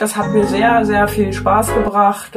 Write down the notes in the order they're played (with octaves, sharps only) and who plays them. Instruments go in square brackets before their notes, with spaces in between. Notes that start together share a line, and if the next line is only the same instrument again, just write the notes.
[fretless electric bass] D#3 G3 C4 [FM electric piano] A#4 C#5 A#6
[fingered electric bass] E1 A1 C4 [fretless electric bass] E3 [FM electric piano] B3 G#4 [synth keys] A4
[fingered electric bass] G1
[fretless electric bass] F#1 D4 [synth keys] F4 G#4 B4 [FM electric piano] C#5 E5 B5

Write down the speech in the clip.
Das hat mir sehr, sehr viel Spaß gebracht.